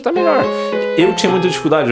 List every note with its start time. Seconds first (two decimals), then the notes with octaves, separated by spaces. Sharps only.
0.16 G#3 C5
0.43 G#3 C#5
0.72 G#3 B4
1.00 F3 A4
1.28 C3 G#4